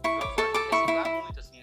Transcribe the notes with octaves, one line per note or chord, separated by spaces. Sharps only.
E4 C#6
C#5 D6
A4 C#6
A4 D6
E4 C#6
E4
E4